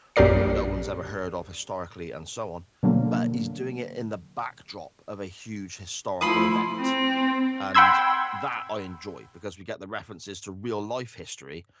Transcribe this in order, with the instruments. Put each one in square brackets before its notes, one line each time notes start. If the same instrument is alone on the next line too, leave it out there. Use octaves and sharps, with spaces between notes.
[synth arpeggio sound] A#1 F#2 G4 A#4 D5 C7
B2 D3 F#3 A#3
[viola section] F3 A3 E4 [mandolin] B5 C6 D#6
[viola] C4
[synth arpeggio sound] F#5 G5 B5 C6 E6 G#6